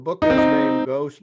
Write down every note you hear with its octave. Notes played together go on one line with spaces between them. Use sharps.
D#4
C4
D#4